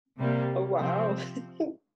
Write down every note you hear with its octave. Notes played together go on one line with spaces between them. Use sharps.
C3 G3 A#3
C3 F3 C4